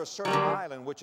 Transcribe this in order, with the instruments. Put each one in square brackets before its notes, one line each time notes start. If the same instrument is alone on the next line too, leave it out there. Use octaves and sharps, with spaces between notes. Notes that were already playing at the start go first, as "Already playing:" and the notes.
[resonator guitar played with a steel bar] F#3
G3
A#3
D3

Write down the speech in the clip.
a certain island which